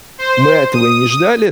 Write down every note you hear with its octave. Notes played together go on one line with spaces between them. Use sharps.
C5
D#6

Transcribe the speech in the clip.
Мы этого и не ждали.